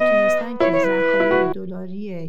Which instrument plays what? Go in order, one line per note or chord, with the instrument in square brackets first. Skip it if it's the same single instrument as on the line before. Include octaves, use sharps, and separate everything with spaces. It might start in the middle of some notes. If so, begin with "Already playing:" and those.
Already playing: [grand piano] B3 [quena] D#5
[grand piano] E4 [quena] C#5
[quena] C#5
B4
[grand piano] E4
F#4